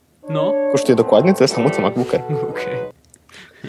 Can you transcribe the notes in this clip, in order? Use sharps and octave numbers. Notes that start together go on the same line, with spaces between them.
D4 C#5
E2 A3 C4
A2 D3 E3 F3 G3 A3
B2 A4
F#3 G#3 D#4 B4